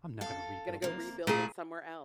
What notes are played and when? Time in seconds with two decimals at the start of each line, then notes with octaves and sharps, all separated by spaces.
0.21 A4 F5
0.82 C3 A#3
1.27 A#2 A3 E4 G4 G#4